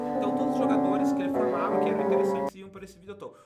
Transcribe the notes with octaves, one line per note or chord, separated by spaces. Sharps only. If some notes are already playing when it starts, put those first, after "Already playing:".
Already playing: D3 B3
C4
C4
C4
C#4
C#4
B2 A3
C#3
D3 G3
D3
C#3
C3 G3
C#3